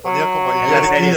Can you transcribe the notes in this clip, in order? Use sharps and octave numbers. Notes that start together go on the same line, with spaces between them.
F#3